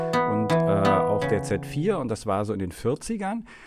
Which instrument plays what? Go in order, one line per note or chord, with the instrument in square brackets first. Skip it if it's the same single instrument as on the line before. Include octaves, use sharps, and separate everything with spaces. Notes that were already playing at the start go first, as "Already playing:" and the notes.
Already playing: [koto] E3 F#4
B3
E3
B3
C#3